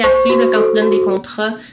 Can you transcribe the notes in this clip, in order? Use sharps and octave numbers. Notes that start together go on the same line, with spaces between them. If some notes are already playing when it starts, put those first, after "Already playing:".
C5 C#6
F#4
A4
F#4